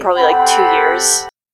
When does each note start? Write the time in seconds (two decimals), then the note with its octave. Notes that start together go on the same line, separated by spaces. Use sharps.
0.17 C4 G4 A4 F#5 B5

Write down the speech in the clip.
Probably like two years.